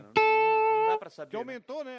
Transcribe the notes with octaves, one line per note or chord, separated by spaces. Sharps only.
A4